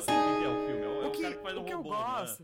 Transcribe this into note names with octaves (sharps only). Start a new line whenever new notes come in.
D4 D#4 G#4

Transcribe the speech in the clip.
Assim, o que, que é o filme? É o, é o que, o cara que faz o um que robô, eu gosto.